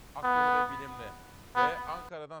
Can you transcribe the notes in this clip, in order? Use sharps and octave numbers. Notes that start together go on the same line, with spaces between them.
B3
B3